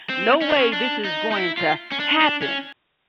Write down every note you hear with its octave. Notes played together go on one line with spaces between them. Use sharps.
C4
C#4
D4
C#4
D4
D#4
D#4
E4
F4
C#4
D4
D4
C#4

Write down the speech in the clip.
No way this is going to happen.